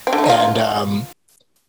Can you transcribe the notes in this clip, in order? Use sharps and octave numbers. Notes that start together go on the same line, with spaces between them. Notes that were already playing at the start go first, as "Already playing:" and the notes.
C4
D3
A3
D#4
F4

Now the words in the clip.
and um,